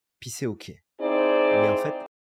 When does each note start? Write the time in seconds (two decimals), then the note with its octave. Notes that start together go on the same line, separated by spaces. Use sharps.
1.00 C4 D#4 E4 G#4 C5 D5